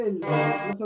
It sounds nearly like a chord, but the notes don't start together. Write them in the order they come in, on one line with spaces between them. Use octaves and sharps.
G3 D3 A#3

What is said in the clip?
el, el reemplazo